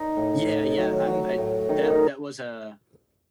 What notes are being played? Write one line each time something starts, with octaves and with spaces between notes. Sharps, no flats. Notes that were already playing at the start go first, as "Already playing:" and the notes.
Already playing: D#4
A2
A2
F#3
F#3
A2
D#3 D#4
D#4